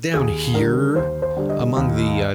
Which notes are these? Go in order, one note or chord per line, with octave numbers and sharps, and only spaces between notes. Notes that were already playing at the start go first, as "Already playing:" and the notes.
D#2 G#4
D3 G3 A#4
D#2 C5
C5
D3 G3
D#5
D#2